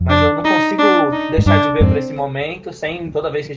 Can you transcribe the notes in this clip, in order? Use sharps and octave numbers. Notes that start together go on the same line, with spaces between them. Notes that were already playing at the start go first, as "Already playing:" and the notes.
Already playing: F2
D4
D#4
D4
D#4
G#2
G2 D4
F2 G#2 C4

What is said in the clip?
Mas eu não consigo deixar de ver para esse momento sem toda vez que a